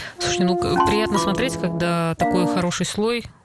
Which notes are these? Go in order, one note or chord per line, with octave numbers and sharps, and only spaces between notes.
F4
C#4 A5 C6
C#2 E3 F4 D6
A#3 D4 F5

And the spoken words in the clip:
Слушай, ну приятно смотреть, когда такой хороший слой